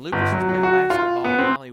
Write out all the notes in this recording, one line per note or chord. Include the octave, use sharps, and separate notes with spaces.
G1
F#3
F#3
F#4
F4
B3
C4